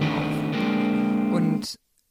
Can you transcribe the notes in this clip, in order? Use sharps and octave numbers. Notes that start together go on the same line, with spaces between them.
D#3 A3 B3 C4 D4
G#3 A#3 C4 D4